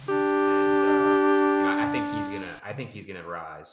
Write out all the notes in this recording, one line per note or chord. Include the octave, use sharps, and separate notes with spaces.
D4 G4